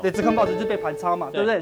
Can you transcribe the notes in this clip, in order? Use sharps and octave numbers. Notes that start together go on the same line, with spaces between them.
A4
D#4
A4
C#5
A4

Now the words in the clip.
对，只看报纸就被盘操嘛，对，对不对？